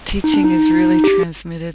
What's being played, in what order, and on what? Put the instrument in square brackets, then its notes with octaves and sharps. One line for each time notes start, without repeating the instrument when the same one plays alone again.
[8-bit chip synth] D#4
D4
D#4
G4